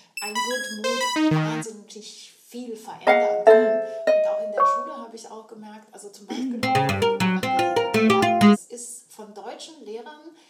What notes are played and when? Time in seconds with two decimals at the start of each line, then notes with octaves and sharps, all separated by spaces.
0.17 E7
0.35 B5
0.51 G#6
0.84 C5
1.01 B5
1.16 D#4
1.31 D#3
3.07 G#4 D#5 F5 F#5 A#5
3.47 A4 C5 E5
4.07 D#5
4.58 C#5 C#6
6.63 C4
6.75 C#3
6.89 G2
7.02 A#4
7.20 F#3
7.43 C4
7.59 F4
7.76 A#4
7.94 A3
8.10 G4
8.22 F4
8.41 G#3